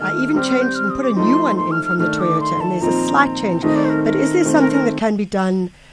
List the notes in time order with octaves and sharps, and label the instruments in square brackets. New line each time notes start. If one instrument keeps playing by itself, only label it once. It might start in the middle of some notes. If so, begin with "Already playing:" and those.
Already playing: [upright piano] D#3 A3 D#4 G4 [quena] F6
[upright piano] G3 C4 G4 [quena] F6
[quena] F6
G6
F6
D#6
D6
[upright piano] F3 A3 D#4 [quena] C6
[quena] C6
F6
F6
[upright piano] D#3 A3 D4 [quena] F6
[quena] D6
C6
A5
[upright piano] A#2 F3 C4 D#4 [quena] A#5
[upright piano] D#3 A3 C4 D#4 [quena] D#5
[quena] D5
C5
A#4
A#4
[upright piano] D#3 A3 C4
[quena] A#4
A#4